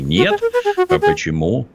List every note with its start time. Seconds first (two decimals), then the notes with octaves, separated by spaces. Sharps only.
0.17 F#4
0.30 G#4
0.41 A#4
0.53 B4
0.65 G#4
0.77 F#4
0.89 F#4
1.02 G#4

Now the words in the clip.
Нет. А почему?